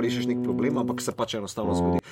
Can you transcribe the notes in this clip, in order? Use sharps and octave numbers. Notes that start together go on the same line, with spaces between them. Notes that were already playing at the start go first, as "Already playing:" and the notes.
Already playing: B2
F2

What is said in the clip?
rešiš nek problem, ampak se pač enostavno zgodi.